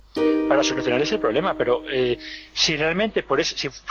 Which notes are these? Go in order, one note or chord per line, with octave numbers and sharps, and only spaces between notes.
D#4 G4 A#4 B4